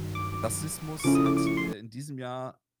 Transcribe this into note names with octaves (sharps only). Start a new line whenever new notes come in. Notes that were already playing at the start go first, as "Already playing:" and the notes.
Already playing: G2 D#3 F#3
D6
C#6
C#3 F3 A3 C#4 E4 D6
D#6
D6
D6
C#6
C6